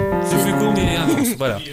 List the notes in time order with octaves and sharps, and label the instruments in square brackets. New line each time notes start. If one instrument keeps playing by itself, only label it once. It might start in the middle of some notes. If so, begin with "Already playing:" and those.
Already playing: [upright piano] G3
F3
C#3
C#3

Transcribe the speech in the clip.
Ce fut court mais intense, voilà.